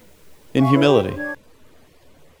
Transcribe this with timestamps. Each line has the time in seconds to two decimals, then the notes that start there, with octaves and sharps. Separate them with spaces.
0.59 E5 F5 G#5 C#6
0.73 E4 B4 C#5
0.87 G4
1.02 C5
1.15 D4 C#5 G#6